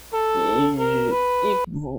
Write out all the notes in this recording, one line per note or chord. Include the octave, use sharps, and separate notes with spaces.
A4
A#4
B4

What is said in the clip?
E, e